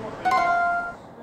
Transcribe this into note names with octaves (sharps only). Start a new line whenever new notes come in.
F#5
C6
F5